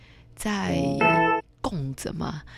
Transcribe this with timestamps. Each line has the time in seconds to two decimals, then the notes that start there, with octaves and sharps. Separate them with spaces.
0.66 C#3
1.01 E3 A4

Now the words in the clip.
在供着吗？